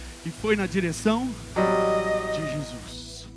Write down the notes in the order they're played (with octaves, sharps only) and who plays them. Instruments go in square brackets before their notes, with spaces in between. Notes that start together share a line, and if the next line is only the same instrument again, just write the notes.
[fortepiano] F#3 G3 D5 [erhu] D#5